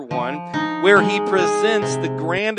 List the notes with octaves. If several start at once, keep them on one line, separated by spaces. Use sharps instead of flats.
F3
D#4
G#3
G#4
C3